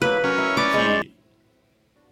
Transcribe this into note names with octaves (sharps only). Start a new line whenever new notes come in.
F#3 A#3 B4 B5
F#3 C#4 A#4
E4
B4 D5 D6
G#3 C5